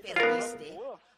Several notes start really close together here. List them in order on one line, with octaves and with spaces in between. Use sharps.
F4 A#4 B3